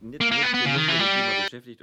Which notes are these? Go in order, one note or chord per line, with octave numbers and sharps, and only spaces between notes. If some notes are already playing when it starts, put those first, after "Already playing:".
A#3
A#3
B3
B3
C#3
D#3
E3
G3